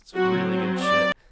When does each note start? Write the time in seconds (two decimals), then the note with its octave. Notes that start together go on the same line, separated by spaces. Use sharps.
0.15 F#3 C4 F#4
0.82 D5